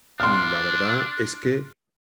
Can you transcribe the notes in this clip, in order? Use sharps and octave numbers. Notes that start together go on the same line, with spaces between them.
D4 C6 F6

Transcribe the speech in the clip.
y la verdad es que